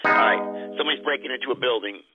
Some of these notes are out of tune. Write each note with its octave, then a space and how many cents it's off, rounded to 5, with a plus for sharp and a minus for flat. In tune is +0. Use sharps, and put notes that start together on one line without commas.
G#3 -35 B3 +0 D#4 +5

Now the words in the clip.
all right, somebody's breaking into a building.